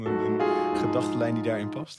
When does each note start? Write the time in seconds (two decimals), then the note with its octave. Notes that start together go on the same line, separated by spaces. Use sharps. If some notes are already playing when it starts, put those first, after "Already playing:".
0.06 G#2 F#3 A3 F#4 A4
0.40 F4 G#4
0.73 G#2 F3 G#3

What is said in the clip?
een, een gedachtenlijn die daarin past?